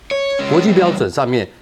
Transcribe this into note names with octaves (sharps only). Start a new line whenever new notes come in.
C#5
G#3 C#4
E2 G3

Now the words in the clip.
国际标准上面，